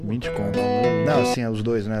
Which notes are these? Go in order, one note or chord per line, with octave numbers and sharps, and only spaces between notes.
E3
B3 F#4
E3
B3 F#4